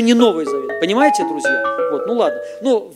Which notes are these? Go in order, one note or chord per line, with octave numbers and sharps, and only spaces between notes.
A#4
G#4
E5
G#5
E4
C#5
D6
B4
A#4
D5